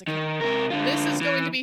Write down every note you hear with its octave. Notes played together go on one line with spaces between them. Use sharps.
D#3
C3 A#4
D3 F4
E3